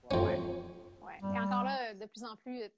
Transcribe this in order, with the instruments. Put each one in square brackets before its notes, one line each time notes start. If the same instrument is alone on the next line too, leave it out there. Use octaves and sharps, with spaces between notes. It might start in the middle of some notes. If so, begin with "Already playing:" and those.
[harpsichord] F2 C#4
[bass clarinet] G3